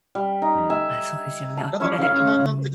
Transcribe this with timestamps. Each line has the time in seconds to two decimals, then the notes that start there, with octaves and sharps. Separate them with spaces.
0.15 G3
0.42 D#4
0.70 E5 G#5
1.57 A5
1.80 C#4 E4 G#4 C#5
1.98 C#3 F5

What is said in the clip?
うん。あそうですよね。だから大人になってら。